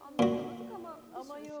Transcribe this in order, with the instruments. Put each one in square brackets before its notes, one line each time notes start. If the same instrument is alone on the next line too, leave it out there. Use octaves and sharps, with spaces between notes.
[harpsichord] A#2 F#4